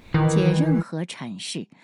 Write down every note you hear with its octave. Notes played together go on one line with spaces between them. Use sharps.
D#3 E3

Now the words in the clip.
且任何阐释